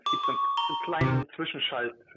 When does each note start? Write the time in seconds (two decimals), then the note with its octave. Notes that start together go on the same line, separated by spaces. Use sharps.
0.06 D6
0.24 C#6
0.57 A#5 G7
1.01 C3 D6